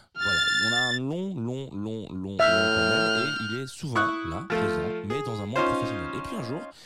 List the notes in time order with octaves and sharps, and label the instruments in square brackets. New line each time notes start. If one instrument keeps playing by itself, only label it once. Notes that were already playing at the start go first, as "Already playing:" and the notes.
[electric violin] F6 [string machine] A6
[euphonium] A2 [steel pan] E5 [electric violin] F6 G6
[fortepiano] E4 C#6 D#6 F#6
F3 A3 F4
G#4
C#4 D#4 F4 C5